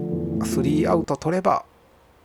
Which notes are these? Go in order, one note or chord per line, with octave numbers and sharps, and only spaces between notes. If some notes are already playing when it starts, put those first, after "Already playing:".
Already playing: D3 F3 A3
E2
A2
F3
A3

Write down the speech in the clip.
3アウト取れば